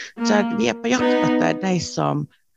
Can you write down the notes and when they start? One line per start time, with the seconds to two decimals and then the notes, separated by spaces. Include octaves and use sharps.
0.18 A#3
0.99 B3 D#4